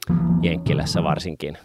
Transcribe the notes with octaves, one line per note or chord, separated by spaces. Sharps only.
C2 E3 A#3 B3
E1 E3
C#4
B2 D3 D#3 G3
D2
D#3 F#3 G3